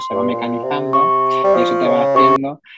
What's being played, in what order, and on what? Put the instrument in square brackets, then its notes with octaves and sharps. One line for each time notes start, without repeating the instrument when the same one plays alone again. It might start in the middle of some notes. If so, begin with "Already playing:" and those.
Already playing: [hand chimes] C6
[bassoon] G2
A#2
C3
[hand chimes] C#6
[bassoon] G3
F3
C#3
[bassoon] C3 [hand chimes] C#6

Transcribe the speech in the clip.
se va mecanizando y eso te va haciendo